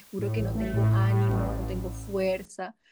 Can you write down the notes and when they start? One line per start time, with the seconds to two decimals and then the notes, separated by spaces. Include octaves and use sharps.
0.19 A2
0.37 A1
0.55 A3
0.73 A2
0.92 A2
1.10 A2
1.28 A1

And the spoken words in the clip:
juro que no tengo ánimo, no tengo fuerza,